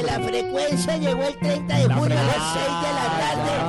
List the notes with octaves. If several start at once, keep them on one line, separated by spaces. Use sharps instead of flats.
F#4
F3
A#4
F3
B2